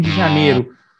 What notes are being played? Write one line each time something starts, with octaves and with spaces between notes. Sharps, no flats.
G2